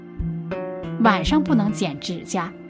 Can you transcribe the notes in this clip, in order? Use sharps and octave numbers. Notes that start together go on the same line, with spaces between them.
E3
F#3
E3
F#3
F#3
E3
D#3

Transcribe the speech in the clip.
晚上不能剪指甲，